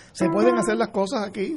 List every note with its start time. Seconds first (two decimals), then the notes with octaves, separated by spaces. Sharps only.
0.21 E4
0.42 F4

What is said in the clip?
Se pueden hacer las cosas aquí.